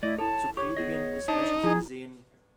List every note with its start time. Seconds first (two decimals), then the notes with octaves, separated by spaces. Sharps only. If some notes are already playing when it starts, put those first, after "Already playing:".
0.03 A3 E4 D5 D#5
0.18 E4 A4 C#5 A5
0.57 G4 C#5 C#6
0.77 B3 G#4 D#5
1.28 D4 D#4 C5 D5 A5
1.63 F3 E4 F4 G#4 A#5